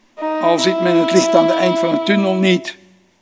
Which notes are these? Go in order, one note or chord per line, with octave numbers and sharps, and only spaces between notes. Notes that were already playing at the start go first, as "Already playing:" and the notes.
D#4
E4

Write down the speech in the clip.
al zit men het licht aan het eind van de tunnel niet.